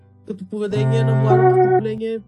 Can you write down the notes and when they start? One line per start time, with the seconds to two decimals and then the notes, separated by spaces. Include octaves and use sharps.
0.74 C3
1.30 F#4